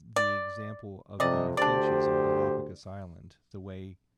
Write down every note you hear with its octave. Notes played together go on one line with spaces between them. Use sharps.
D5
F2 C3 D5 D#5
D2 D4 G4 C5 D5